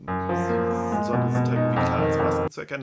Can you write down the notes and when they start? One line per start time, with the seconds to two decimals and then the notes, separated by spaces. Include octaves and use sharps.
0.08 F#2
0.29 F3
0.49 A#3
0.71 A#3
0.92 G#3
1.13 B2
1.35 B2
1.56 D#4
1.76 F2
1.98 D#3
2.19 F2